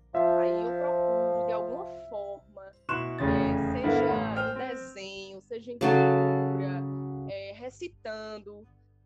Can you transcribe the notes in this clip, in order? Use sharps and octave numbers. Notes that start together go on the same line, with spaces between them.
F3 E5
B2 E4 C6 C#6 F#6 E7
F1 E2 C#3 C#4 A6
G2 D3 A#3 B3 E4
A1
C5 G5 F6 F7
C4
C#3 F#3 A4